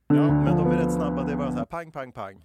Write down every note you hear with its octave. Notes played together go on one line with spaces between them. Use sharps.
D3
D2
F3
B3